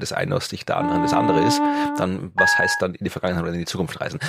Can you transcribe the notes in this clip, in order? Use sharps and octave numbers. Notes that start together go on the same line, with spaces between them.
D4
G#5 A#5 G#6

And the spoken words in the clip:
das eine aus Sicht der anderen das andere ist, dann was heißt dann in die Vergangenheit oder in die Zukunft reisen?